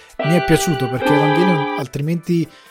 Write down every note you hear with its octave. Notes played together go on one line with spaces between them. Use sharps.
G4 E5 F#6
D4 G#4 C5 G5 B5 D6